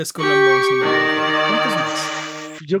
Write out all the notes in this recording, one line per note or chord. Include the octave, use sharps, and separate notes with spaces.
G4 C#6
D#3 D5